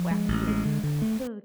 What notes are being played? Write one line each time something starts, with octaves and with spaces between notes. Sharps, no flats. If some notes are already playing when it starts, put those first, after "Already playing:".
Already playing: F3
G#3
A1
G#3
D3
D3
A3